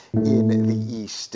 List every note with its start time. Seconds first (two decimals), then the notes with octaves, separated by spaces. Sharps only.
0.14 A2 A3